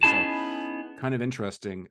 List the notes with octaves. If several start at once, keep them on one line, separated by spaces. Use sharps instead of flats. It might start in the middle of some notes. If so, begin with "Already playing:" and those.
B3 C#4 D#4 E4 G#4 A5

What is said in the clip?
So kind of interesting.